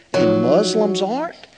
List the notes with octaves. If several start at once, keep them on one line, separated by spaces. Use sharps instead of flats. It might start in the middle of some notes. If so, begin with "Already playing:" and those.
F3 F#3 D#4 F4